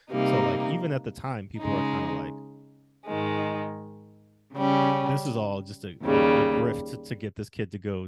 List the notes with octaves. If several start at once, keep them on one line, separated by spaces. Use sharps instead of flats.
C3 G3 A#3 D#4
C#3 G#3 D#4
G#2 D#3 G#3
C#3 G3 C#4
D#2 C#3 G3